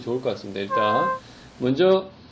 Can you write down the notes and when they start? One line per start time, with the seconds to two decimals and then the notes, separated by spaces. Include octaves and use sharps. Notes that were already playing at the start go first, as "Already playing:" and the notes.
0.71 C5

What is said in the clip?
좋을 것 같습니다. 일단, 먼저